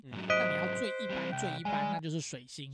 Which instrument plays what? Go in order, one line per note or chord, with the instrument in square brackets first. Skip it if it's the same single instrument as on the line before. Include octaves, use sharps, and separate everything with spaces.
[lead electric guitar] G#2 F#3
[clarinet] C5 [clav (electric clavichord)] D#5 [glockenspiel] F#6 B6 D7
[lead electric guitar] G3 C4
[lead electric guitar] C2 [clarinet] G5
[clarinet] G3 [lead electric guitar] G#3 [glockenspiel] G#5